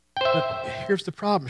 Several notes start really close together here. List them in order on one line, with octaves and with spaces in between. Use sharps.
G5 C5 E5